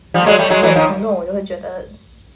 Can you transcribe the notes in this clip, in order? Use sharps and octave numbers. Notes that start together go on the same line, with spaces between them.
F3 G3
F#3 G#3
G3 A3
F#3 G#3
E3 F#3
D#3 F3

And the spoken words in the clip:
让我产生这种冲动，我就会觉得，